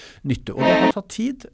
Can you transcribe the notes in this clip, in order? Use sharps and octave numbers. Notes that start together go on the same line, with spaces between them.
A3 C4 D#4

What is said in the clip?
nytte. Og det har tatt tid.